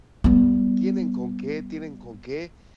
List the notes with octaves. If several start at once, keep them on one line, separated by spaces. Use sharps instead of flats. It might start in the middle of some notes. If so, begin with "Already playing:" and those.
G3 B3